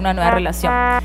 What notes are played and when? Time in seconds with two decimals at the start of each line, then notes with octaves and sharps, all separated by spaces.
0.23 A#3
0.64 B3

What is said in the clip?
una nueva relación?